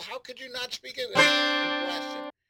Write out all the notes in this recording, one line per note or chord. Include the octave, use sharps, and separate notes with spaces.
C4 D4 C5